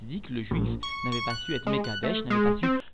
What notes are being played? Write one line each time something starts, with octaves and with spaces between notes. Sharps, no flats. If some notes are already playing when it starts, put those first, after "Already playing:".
A#1
C#6
C#6
F#6
G#3
F#6
A3
G#3
C4